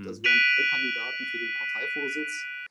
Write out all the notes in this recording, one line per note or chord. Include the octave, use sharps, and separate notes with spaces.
F#6 B6 D7 D#7 F7 F#7